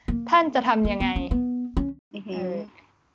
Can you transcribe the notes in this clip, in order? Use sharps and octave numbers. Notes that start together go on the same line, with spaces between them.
A#3
A#3
B3
C#4
B3
C#4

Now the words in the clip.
ท่านจะทำยังไงอือหือ